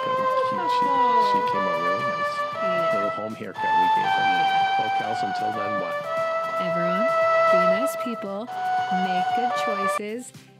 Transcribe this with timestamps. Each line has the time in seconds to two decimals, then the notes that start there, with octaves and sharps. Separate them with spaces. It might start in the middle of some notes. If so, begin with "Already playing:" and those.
Already playing: C5
0.59 B4
1.58 D5
2.58 E5
3.57 A5
4.07 G5
5.06 F#5
5.56 D5
6.06 E5
6.55 E5
8.54 F#5
9.54 D5